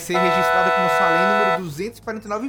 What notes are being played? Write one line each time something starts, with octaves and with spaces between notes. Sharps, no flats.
B4 E5 F#5 A5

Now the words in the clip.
ser registrado como Salem número 249